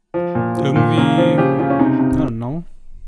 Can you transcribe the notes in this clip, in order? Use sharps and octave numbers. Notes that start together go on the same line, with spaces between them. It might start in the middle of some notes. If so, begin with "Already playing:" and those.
F3
A#2
F3
A#2
C#3 A#3
F3 C4
C#3 G4
C#3 F4
C#4
C3 D#4
C3